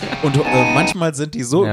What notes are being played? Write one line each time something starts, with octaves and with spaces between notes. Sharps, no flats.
C#3 G3
B3 D#4 G#5 A5 C#7 D#7 E7